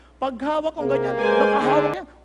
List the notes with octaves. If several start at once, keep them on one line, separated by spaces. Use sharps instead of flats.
C3 A#3 G#4
G#3 B4 C5 D5 G#5
D3 D#4 G#4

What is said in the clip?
Pag hawak kong ganyan, nakahawak yan,